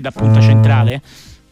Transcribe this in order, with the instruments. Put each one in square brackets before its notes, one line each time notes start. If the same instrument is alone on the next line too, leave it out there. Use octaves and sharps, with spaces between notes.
[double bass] A2